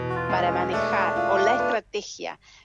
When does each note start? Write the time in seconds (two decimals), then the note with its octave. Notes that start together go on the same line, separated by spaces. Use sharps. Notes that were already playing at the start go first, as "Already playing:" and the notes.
Already playing: E2 B2
0.10 F#4
0.15 F4
0.29 G#3
0.44 C#4
0.73 A3 D4
1.16 F4
1.59 B3